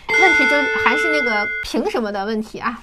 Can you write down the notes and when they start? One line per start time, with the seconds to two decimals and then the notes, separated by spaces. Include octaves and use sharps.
0.10 A4 F#6 C7